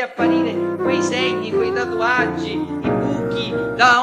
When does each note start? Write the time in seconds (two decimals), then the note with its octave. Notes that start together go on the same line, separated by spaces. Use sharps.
0.18 G#2 E3 G3 C4 D#4 E4
0.51 F4
0.78 F#4
0.84 G#2 E3 G3 C4 D#4 F4
1.17 F#4
1.51 F2 D3 F3 G4
1.61 F#4
1.72 G4
1.84 F4
2.17 F2 D3 F3 E4
2.34 E4
2.51 D#4
2.68 D4
2.84 C2 A#2 F#3 A#3 D#4 G#4
3.18 A#4
3.50 C2 A#2 F#3 A#3 D#4 A#4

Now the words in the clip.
apparire quei segni, quei tatuaggi, i buchi da